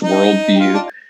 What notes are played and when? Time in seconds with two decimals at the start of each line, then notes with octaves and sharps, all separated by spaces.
0.03 D#4
0.55 G4
0.60 F4
0.74 D4